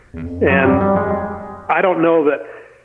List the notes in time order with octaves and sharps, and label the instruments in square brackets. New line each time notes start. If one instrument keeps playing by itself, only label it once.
[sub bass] E2
F2
F#2
[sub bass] G2 [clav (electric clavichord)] F#3
[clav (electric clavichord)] G3
[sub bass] F2
[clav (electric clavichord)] G3
G#3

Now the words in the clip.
and I don't know that